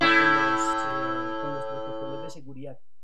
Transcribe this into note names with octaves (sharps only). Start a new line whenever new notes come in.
A2 E4